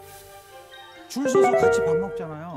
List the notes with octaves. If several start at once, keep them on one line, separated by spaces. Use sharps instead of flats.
C5
G4
F#5
E5
A#4